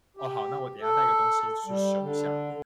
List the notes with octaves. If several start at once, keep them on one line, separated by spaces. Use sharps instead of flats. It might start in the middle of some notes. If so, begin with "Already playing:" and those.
G4
A4
G3
D3